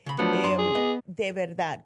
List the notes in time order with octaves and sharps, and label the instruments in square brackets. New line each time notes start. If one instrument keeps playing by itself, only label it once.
[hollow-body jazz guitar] C#3 B5
[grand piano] F3 F#3 D4 [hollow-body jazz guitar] A3 [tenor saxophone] B3
[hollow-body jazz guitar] F#2 D4 A#5 [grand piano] C6
[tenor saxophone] G#4
[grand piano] B3 [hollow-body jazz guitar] D#5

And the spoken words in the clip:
em, de verdad.